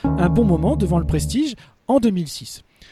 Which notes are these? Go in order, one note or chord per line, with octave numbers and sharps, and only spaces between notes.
D2 D#3 C#4